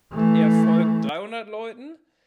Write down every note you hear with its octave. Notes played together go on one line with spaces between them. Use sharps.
E3 A3